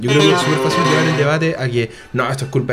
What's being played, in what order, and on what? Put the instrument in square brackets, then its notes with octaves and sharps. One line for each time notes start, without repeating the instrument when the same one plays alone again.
[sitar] G#3
G3
F3
B2
C3
G#2
B2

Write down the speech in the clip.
Yo creo que es súper fácil llevar el debate a que no, esto es culpa